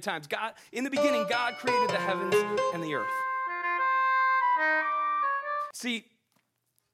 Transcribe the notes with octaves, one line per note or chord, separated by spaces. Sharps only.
D4
F#5
B4
F3
G#3
C5
C5
F4
F4
C5
B5
D#4
D6
C#5
D5